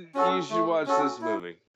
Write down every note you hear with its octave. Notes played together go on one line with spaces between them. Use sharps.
C#4 F#4 A4
A3
C#4 F#4 A4
E4